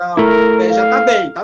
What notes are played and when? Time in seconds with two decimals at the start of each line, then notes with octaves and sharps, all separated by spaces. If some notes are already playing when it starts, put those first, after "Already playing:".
0.17 A3 E4 A#4
0.70 F5